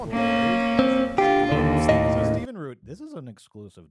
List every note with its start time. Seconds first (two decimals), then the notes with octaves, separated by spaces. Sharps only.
0.12 A#3 C#4
0.79 C4
1.18 D3 F4 G4
1.52 D#2 D3
1.89 A2 A#3 D#5